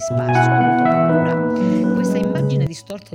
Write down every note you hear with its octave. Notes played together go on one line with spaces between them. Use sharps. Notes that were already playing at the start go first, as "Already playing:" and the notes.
Already playing: E5
B2
G#5
E4 F#5
B3 F#5
E3 E5
D#4 B4
A#3
F#3
C#4 B4
G#3
C#3